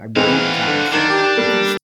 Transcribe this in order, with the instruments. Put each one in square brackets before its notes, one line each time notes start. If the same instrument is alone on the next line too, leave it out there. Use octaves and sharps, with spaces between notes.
[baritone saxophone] E3 [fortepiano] C4 D#4 G#4 [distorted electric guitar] F#4 F5
[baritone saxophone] D3
[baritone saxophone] D#3 [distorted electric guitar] D4
[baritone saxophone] G4
[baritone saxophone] G3 [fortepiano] A#3